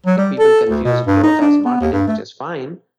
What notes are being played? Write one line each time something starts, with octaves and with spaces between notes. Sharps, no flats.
F#3
G3
A4
D2
B2
G2
D#4
D4
B3
D#2
G2
A3